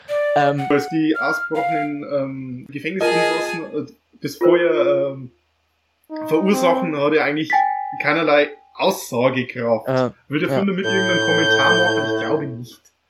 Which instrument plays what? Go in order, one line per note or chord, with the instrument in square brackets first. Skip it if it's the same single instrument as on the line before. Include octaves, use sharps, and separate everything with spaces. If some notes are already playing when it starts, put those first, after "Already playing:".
[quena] D5
F#5
F6
F5
[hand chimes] F4 [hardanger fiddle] G#4 A5 [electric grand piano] A#4 D#5 [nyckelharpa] G#5
[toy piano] F4 A4 A#4 C5
[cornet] D#4
C4
[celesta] G5 G#5 A6 B6
[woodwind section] A2 [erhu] G6